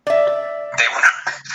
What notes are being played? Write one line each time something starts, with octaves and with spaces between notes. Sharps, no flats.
D5 E5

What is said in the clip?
De uno.